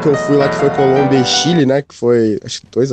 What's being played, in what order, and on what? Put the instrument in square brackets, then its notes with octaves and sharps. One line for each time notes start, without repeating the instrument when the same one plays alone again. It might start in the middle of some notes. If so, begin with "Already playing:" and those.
Already playing: [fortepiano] E2 B2 F#3 A3
D#5
E2 B2 F#3 A3 D#5
F5
F#5
A#2 G3 B3 D4 G5
F#5
F#5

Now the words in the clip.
que eu fui lá que foi Colômbia e Chile, né, que foi acho que 2